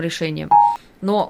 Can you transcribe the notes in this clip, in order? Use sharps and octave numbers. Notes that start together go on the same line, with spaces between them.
G#5 A#5